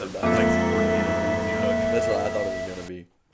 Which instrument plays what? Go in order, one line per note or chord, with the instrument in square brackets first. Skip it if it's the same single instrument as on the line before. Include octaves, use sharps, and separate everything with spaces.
[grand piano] F2 [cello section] G#2 [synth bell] A#3 A4 [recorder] E5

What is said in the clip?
ever a- done it's it. like poured in a milk jug. That's what I thought it was gonna be.